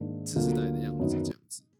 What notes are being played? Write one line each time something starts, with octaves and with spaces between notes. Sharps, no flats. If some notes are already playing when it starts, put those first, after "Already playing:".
Already playing: G#2 D#3 A#3 D4
D2 D3 F#3 A#3 F4
F#2 D#3 F#3 B3 D#4